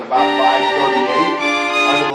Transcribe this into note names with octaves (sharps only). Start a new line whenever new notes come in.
D4 G4 A#5
C6
D4 F4 G#4 D6
D#6